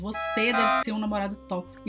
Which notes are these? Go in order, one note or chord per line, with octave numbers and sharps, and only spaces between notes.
E5 G#5
C4 E5 F5 G5 D#6